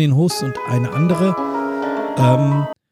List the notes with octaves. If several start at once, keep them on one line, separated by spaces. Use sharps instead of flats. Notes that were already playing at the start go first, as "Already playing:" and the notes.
G#4
B4
D5
E4
C#3
A#4
D3
A3
D#4
B5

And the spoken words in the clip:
den Hosts und eine andere ähm,